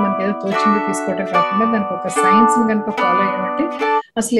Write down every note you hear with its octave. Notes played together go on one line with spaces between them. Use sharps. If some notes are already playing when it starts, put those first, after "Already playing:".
Already playing: B3 E4 D5
D4 F#4 A4 E5
B3 F#4 D5 A5
D4 A4 F#5 A5
B3 D4 A4 D5
D4 A4 D5 A5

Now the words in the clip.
మనకి ఏదో తోచింది తీసుకోవటం కాకుండా దానికి ఒక సైన్స్ని కనుక ఫాలో అయ్యామంటే అసలు